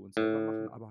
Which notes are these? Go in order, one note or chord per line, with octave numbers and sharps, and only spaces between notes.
A2